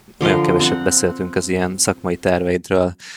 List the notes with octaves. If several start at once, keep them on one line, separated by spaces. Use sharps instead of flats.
D3 F3 A#4 C6
C4 F#5